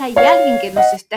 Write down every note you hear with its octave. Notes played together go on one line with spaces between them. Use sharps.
C#5 F5
D#5 F#5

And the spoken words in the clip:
hay alguien que nos está